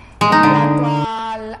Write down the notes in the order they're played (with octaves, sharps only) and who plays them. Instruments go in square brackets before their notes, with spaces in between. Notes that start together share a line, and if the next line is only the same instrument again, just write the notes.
[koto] G#3
D#4
D3